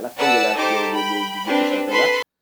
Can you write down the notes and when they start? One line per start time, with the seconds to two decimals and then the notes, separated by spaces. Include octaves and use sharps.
0.17 B4 D5 F#5 A5 E6
0.55 D#4 G4 A4 C5 D6
0.92 G5 B5
1.46 C4 D4 G4 B4
1.88 A4 B4 B5 C6